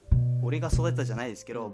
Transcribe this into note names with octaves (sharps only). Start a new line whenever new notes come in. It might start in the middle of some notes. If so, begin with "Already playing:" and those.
B2
B2